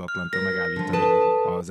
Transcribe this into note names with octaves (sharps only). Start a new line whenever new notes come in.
F6
A#4 A#6
D3 F3
A4 B4 A5